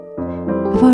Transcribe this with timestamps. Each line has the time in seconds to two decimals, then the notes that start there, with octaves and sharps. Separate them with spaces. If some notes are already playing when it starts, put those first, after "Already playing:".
Already playing: A4
0.18 F2
0.46 E3 G3 C4
0.65 G4
0.75 A4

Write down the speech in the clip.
好不好？